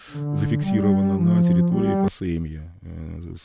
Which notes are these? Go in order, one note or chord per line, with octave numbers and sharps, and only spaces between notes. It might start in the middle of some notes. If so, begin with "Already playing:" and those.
D3
G3
F3
G3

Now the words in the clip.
зафиксирована на территории Посеймья,